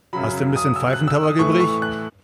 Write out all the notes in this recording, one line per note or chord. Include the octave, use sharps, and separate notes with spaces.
F#2 C#3 F#3 B5
D#6
E6
F#6
E6
D#6
A2 E3 A3 C#6
C#6
F#6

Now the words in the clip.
hast du ein bisschen Pfeifentabak übrig?